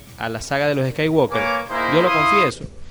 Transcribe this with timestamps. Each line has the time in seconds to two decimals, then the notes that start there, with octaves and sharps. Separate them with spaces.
1.32 A#3 B4 C#5 G#5 D6
1.70 A#3 D#4 E4 G#4 A#4 C5
2.05 E4 F5 C6 D#6